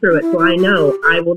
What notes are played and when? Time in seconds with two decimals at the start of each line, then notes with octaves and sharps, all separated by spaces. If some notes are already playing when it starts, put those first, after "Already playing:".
0.11 D4
0.21 E4
0.39 E4
0.58 F#4
0.76 G4
1.03 A4